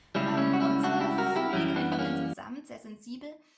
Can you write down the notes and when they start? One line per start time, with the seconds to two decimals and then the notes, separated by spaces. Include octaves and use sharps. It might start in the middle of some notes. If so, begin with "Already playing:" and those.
0.15 C#2 C#3 G3 C#4 E4
0.37 C#4 E4
0.53 F#4
0.60 C#4 E4
0.83 D4 F#4
1.01 E4 G4
1.18 F#4 A#4
1.36 E4 G4
1.53 F#2 E3 G3 C#4 E4
1.76 B3 D4
1.92 B3
1.99 A#3 C#4